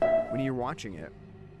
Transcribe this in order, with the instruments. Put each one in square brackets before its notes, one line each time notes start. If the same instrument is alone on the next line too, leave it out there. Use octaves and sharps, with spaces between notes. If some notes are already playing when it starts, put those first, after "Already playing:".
[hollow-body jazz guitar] E5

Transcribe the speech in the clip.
when you're watching it.